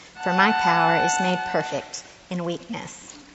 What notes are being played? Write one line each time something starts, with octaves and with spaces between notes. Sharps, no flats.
F#5 A5